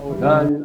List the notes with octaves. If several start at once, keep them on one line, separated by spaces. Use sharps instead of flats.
E3 G3
C#3 D#5